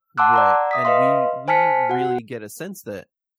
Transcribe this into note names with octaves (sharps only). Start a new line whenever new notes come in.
F#5 A5 C6 D6 E6 F#6
D5 F#5 A#5
E5 D#6 B6
B4 D#5 F5 C6
C5 G#5 A5 F6 B6 C#7
F#4 F#5